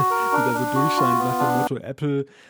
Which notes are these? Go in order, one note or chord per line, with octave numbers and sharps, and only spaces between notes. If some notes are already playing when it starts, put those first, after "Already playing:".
Already playing: F#4
A#4
D4
D4
F#4
F4
B3
D4